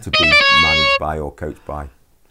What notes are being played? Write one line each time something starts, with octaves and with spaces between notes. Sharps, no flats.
D#5
E5
D5
C#5